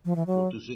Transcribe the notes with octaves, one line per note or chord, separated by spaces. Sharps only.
F3
E3
F#3